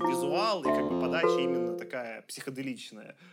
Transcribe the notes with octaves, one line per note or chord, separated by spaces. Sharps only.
F3 E4 D6
D2 E5 C6
F2
F3 F#4 A4 B4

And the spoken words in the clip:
визуал и, как бы, подача именно такая психоделичная.